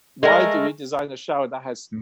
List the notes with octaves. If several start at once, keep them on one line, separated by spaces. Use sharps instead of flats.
G#3 A3 A#4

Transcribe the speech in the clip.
why do we design a shower that has mm-hmm.